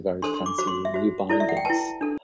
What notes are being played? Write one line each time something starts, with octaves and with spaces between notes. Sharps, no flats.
D4 A4 C5 C6
C6
D6
F#4 C5 D6
C6
E5
F#4 C5
E4 A4 C5 D5
E5
F#5
G5
E4 B4 A5
D4 A4